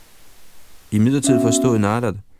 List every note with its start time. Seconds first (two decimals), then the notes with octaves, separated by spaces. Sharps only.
1.24 C#4
1.27 E5
1.30 F#4
1.32 B3